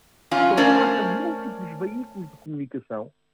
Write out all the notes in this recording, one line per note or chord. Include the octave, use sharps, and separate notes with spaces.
F2 C#4 F4
A3 C#4 A#4 C5 D5